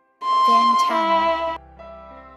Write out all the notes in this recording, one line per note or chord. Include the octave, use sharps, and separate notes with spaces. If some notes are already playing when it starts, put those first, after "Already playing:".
C6
E4